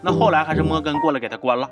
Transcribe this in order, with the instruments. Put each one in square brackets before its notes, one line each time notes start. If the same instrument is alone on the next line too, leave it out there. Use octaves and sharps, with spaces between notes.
[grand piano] G2 E3 G3
E2 D3 G3
A#5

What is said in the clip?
那后来还是摩根过来给他关了。